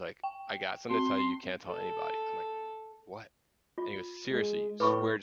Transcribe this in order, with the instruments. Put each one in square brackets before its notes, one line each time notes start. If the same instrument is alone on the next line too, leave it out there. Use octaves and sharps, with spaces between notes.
[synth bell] G5
[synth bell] C4 [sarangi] C6
[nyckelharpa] A4
[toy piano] F4
[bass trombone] G#3
[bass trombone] A2 [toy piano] B4 B5 C#6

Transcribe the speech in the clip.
like, I got something to tell you. You can't tell anybody. I'm like, what? And he goes, seriously, swear to